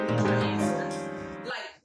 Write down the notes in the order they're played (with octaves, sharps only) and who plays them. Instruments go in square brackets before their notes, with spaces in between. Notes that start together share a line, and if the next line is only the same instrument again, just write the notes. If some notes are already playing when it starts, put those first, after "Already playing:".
Already playing: [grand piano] G#3 C4 D#4 G4
[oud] A#2 [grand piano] D#3
[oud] G#2
[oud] A#2 [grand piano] G#3 C4 D#4 G4
[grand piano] F2 [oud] G#2
[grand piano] D#3 G3 C#4 F4